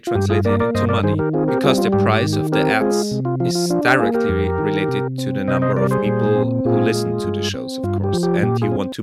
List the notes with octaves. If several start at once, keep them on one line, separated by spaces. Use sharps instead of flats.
F4
G2 G4
F4 G#4
A#3 A#4 D5
A#4 D5
G2 C5 D#5
A#4 D5
D#3 G#4 C5
G4 A#4
C4 F4 G#4
G4 A#4
G3 F4 G#4
F4
G#2 G4
G4
D#3
G4
C4 G4 A#4
G#3 F4 G#4
C3
F4
F3 F4
F4
D4 F4
G4
A#3 F4 G#4
G4 A#4
F2
D#3
C3
C4
C3 C5 D#5
C5 D#5
G3 A#4 D5
G#4 C5
A#2
C4
A#2 F4 G#4
G#3
G2
C4
G2 F4
G4
F3
G4
A#2 G4
F4 G#4
C4